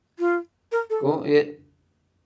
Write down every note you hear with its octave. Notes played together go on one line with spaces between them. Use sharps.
F4
A#4
A4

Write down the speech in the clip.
Jako je,